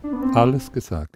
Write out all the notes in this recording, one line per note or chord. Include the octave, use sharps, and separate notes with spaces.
D4
B3
C4